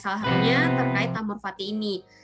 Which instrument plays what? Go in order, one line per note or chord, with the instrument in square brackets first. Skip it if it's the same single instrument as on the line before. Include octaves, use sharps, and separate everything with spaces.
[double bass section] C3 F3 [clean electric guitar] B3 C4 B4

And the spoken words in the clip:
Salah satunya terkait Amor Fati ini